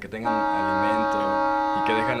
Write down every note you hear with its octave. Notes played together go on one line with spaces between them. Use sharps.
C#4 D#4